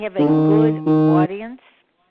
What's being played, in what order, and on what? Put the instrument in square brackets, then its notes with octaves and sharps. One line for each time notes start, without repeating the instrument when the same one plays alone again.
[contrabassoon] D3
D#3
D#3